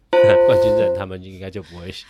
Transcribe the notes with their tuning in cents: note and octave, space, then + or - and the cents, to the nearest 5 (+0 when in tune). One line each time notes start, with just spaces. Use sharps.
F4 +0 C5 +0 A5 +45